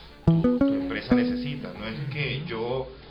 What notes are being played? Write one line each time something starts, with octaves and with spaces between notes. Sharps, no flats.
E3
B3
C#4
B3